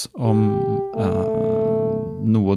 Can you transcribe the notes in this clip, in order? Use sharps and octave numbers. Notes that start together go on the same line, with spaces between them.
G4
A3